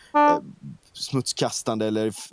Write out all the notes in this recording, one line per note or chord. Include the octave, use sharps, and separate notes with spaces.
D4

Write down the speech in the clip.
eh, smutskastande eller